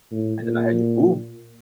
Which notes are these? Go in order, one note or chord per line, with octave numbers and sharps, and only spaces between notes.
A2
A#2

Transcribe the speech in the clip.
ainda na Red Bull,